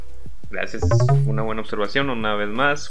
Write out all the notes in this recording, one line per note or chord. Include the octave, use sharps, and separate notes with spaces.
F2
A#2
B2
C#3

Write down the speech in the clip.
Gracias, es una buena observación, una vez más.